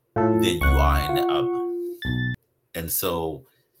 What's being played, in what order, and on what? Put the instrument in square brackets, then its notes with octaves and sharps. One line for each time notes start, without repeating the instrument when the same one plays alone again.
[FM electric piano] A2 A4 [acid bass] F4
[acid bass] C#2 [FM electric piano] F#5 C#6
[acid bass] F4
[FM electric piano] B1 A6